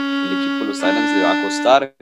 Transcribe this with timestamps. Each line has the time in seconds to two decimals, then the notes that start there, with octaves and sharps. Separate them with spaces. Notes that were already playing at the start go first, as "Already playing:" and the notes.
Already playing: C#4
0.81 D4